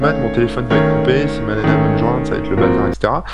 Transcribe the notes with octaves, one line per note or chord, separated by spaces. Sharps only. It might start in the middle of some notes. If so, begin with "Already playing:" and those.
Already playing: D#3 A3 C#4 C#5 F5
D#3 A3 C#4 A#4 C#5
D#3 A3 C#4
A#2 F3 C4 F#4 A#4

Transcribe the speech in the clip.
mat, mon téléphone va être coupé. Si ma nana veut me joindre, ça va être le bazar, etc.